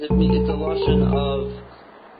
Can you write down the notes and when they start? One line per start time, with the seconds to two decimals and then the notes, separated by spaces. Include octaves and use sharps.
0.10 C2 B2 F#3 A4
0.30 A4
0.49 G#4
0.67 G4
0.82 A#4
0.86 C2 B2 F#3 A4
1.13 G#4